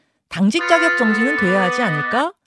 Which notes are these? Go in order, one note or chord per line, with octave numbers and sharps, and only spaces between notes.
F4 B4 D#6 A6 C#7
B3 A4
B4 D6
D#5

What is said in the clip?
당직 자격 정지는 돼야 하지 않을까?